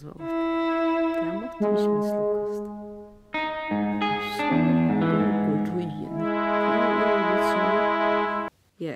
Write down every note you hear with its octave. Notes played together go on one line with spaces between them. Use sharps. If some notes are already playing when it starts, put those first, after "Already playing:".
E4
G#3
D#4
G#2
G#4
D4
E2
G#2
E3
G#2
G#3 E4